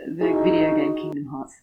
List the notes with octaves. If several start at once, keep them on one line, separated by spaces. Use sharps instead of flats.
D#4 E4 F#4 G#4